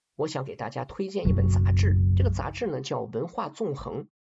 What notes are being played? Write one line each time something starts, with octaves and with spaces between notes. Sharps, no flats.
F#1 B1 F#3